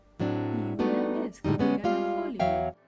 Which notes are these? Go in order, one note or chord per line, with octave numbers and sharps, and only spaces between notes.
A2 F#3 C4 D4
G3 A3 B3 D4 D#4 F#4
A2 D3 G3 D#4
D3 G#3 B3 C#4
G3 G#3 F4 F5
E2 F#3 C#5 E5 F5 G5